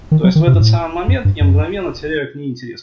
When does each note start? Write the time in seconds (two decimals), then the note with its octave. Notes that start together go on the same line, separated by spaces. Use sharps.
0.11 D#3
0.24 F#3
0.35 D#3
0.47 C3
0.54 G2
0.60 A2
1.08 F#2
1.25 G2
1.41 F#2